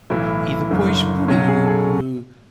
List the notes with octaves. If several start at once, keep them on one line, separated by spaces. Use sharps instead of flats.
B1 A2 E3 E4
F#1 F#2 D3
B1 B2 F#3 C#4
G#4
A4
G#4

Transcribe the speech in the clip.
e depois por, eh, por,